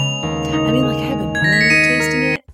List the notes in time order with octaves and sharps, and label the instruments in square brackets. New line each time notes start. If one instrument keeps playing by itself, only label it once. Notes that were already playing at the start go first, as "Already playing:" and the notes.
Already playing: [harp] C#3 G#3 B3 [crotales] F7
[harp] D#2
D#4
G#4
G#3
[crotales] G#6
[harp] D#3 [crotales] A#6
[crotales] B6
C#7
[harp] D#4 [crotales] D#7
[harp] A#4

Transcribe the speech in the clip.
I mean, like, I have a memory of tasting it.